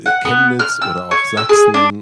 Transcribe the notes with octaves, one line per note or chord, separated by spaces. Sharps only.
F#5
B3
F6
E6
C#5
E6
G#4
D4